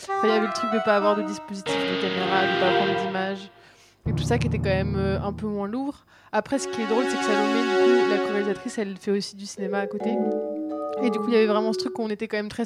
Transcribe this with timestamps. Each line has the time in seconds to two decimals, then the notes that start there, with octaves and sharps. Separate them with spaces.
0.09 G4
0.28 F4
0.44 E5
0.59 E5
0.71 F#5
0.86 E6
1.00 D#4
1.67 A2 D#3 C#4 A#4
2.17 F4 G4
2.67 A#4 B5
4.06 E2 A#2 D3 E3
6.47 C#4 F#4
9.57 G#4 B4 C5
10.00 G#3 A3 F#4 A4 D5 F#5
10.22 D#4 D5
10.69 A4 D5 F#5 D#6
10.97 G#3 G#4 D6
11.38 F#4